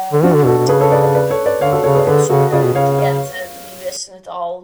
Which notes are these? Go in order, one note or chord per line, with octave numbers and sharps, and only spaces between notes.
D3
F3 D4 F#4
D3
B2 F#4 A4
B2
C#3 G#4 B4
A4 C#5
B4 D5
B4 D5
B4 D5
A4 C#5
B4 D5
D3 C#5 F5
F#4 A4
C#3 A4 C#5
G#4 B4
D3 G#4 B4
C#3 F#4 A4
C#3 F4 G#4
B2
C#3 C#5 F5
C#5 F5